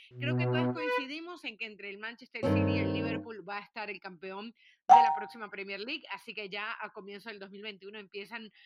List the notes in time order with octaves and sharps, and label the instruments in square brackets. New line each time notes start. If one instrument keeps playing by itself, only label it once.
[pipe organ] B2
B4
[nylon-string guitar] G2 D#3 A3 C4 C#5
[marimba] F#5 G5 A#5